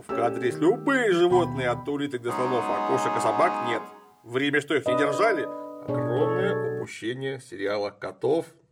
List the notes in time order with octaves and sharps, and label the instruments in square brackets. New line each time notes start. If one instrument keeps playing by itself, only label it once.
[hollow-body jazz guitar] A3 C#4 [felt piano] G4 E6
[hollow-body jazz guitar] D#3
[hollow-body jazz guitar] D#2 B2 [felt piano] G5 B5
[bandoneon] F#3 G#3 B3 C#4 D#4 G#4
[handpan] D4 B4 D#5
B2 D4 G#4 C#5
A4 C#5
F#3